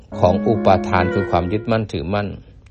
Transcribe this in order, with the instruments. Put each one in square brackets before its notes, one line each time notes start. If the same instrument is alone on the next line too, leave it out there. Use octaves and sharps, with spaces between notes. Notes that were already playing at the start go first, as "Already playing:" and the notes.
[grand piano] G#2 [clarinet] C#5
[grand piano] F4 [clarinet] C#5
[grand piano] F3 [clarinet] B4
[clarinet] A#4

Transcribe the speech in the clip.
ของอุปาทานคือความยึดมั่นถือมั่น